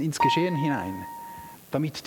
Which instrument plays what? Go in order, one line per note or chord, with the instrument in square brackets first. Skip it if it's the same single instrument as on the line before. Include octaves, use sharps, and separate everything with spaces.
[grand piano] A#5